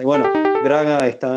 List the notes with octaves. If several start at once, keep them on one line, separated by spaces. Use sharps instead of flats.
A4
G4
D#4
G4
A4